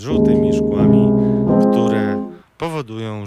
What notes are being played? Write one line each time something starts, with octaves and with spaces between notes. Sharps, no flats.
D#2 C#3 G#3 D#4
C#2 C3 F3
F3 G#3 C4